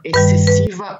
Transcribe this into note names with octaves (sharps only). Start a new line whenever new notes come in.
G2 D#3 G3 B4
B4